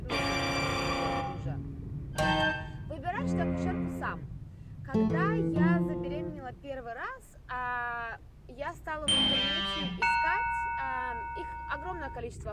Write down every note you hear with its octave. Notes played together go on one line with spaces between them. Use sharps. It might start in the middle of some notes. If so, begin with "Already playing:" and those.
F3 C#4 D6
C#3
G1 D#3 F3 F#3 D#4 A5 G6
F2
A3
E3
F3
F2 G#2 G7
G3
A#5 F#6 C#7 E7